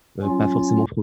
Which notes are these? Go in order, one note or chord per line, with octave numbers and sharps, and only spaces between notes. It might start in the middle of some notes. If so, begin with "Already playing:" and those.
F#3 C#4 F4